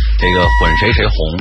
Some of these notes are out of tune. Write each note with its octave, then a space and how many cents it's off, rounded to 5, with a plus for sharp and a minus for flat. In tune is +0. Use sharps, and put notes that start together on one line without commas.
B5 -40